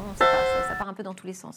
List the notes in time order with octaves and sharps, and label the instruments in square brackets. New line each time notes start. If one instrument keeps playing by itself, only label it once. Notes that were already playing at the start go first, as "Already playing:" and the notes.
[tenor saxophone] C5 [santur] E5 F#5 A5